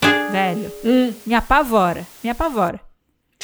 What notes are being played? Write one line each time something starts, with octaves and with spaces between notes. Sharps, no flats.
D4 G#4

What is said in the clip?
Velho. Hum. Me apavora, me apavora.